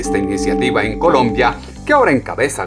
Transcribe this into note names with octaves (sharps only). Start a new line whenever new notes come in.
G3 C#4 D4 A4 G5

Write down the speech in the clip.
esta iniciativa en Colombia que ahora encabeza